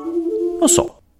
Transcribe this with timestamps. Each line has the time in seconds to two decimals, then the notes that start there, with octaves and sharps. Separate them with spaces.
0.04 E4
0.13 F4
0.21 E4
0.30 A4
0.38 F4